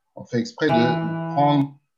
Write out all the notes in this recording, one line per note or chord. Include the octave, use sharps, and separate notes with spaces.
E3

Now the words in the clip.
On fait exprès de, de prendre